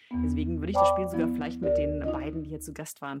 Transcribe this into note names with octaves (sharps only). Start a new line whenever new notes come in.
E2 B3
C5 D5 G5 A5 B5 D6
F3 B3 E4
D2 G4 A#4 D5
D#4 F4 D#5